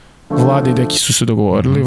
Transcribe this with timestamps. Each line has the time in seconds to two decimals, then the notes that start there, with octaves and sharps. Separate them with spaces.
0.30 D3 F3 A3 D4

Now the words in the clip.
Vlade i Deki su se dogovorili, mm -hmm.